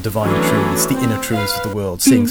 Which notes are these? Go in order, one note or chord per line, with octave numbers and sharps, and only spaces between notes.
E3 F#3 A3 B3 C#4 D4
C4
B4 F5